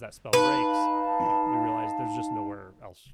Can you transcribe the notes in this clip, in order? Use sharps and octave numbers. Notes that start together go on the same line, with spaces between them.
D#4 B4 F5 A5